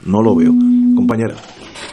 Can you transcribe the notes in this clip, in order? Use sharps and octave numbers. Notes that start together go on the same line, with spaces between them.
B3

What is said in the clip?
No lo veo. Compañera.